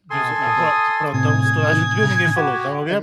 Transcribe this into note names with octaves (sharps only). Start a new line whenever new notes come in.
A4 G#5 C6 D#6
D#6
A2 C3 G#5 D#6 G#6
F#4 G4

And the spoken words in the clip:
Ah, okay. ah, pronto, pronto, então se toda a gente viu, ninguém falou. Estão a ver?